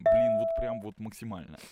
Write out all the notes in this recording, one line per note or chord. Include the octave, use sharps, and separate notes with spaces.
E5